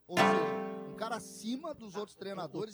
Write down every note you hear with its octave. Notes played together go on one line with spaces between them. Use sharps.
F3 G3 A3 C4 F4